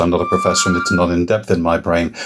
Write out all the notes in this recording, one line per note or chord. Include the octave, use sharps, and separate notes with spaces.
D6
F6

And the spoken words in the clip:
I'm not a professor and it's not in depth in my brain.